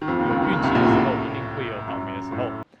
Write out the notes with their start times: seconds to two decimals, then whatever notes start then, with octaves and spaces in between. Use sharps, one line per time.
0.02 D#3
0.08 F2 F3
0.19 D#2 D#3
0.30 C#2 C#3
0.42 D#2 D#3
0.52 C#2 C#3
0.64 C2 C3
0.75 A#1 A#2
0.86 A2
1.87 F#2
2.32 A2